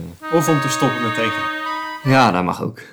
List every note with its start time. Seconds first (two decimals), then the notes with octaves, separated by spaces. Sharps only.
0.23 D#4
0.47 C#5
1.65 B5
2.05 D5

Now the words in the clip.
Of om te stoppen met tegelen. ja, dat mag ook.